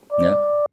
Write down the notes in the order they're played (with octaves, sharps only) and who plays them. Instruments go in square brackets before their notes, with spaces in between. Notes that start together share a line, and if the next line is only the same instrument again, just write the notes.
[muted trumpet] D5